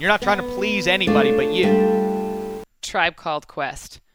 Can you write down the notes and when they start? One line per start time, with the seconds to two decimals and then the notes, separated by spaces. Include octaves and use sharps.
0.22 B3
1.07 A3 D4 F4 G#4 C#5
1.63 G3 A3 D4 F4 G4